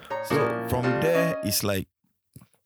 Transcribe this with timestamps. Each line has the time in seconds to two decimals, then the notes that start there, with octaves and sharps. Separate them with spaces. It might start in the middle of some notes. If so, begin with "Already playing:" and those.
0.10 A2 C#5 A#5
0.30 A#2 F3 C#4 E4 A#4
0.83 G3 A3 C4 F4 G4
1.15 C#4 D#5